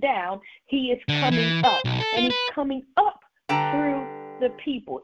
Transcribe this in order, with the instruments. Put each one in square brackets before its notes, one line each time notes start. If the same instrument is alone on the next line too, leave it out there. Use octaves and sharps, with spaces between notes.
[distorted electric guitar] D3
E3
C5
B1
A4
F4
B4
[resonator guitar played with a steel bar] D3 G3 B4 G5 A5 A#5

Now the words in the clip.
down, he is coming up. And he's coming up through the people.